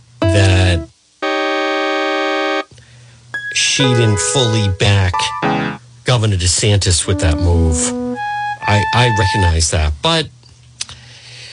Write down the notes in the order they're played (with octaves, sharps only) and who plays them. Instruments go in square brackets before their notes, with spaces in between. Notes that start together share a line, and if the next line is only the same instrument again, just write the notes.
[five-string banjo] E4
[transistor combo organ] D#4 G4 C#5
[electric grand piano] G#6
G#4 B4
A5 B5 D6
E2 C#3 G#3 G5
[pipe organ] D4
B3
G#5
A5